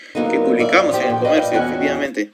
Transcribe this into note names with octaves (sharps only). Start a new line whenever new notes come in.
D3 F#3 A#3 B3 D#4
D5 E5 F5
F3 G4
A#2 D3
B4 D5 D#5 F5 G5
E2 C#4 F#4 F#5 G#5